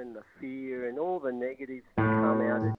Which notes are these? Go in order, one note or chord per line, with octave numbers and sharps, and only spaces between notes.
A2